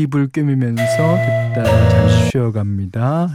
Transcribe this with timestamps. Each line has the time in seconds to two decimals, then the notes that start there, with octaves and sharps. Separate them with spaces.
0.78 A#2 E5
1.65 F2 A2 E3 A#3 C#5 D5 A#5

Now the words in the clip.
입을 꿰매면서 듣다 잠시 쉬어갑니다